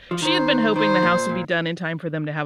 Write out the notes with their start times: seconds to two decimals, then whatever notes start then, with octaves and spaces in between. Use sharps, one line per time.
0.11 F3
0.22 D#3 C5
0.76 D#3 C5
1.03 A#2
1.29 A#2